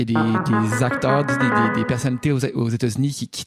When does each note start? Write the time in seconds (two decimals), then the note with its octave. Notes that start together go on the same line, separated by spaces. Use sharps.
0.16 D#3
0.35 F#3
0.53 G#3
0.72 B3
0.91 C#4
1.09 G#3
1.29 C#4
1.41 B3
1.52 G#3
1.65 B3